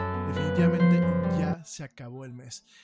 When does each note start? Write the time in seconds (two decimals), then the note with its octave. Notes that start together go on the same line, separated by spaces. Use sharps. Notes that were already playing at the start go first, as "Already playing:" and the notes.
Already playing: F#2 A4
0.14 B3
0.36 A#3 B4
0.58 F3
0.79 F3 C5
1.02 F#2
1.23 G3